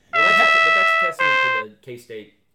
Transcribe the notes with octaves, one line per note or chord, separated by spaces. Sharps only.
E5
C5